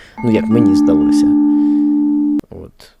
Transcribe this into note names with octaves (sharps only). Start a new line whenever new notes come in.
A3
A3
D4
A3
A3
D4